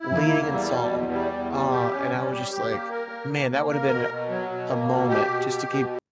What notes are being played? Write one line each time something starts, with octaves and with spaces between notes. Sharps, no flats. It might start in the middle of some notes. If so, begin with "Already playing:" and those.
Already playing: E4
A#3
E2
G3
B2
E2
G3
E2
G3
G4
C#4
G3
G4
G4
A#3
A#4
A#3
A#3
A#3
A#4
B2
B2
F#3
B2
A#3
B2
G4
B2
G4
B2